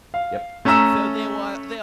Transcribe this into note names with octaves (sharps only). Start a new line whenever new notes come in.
F5
A3 C#4 E5 A#5 E6 E7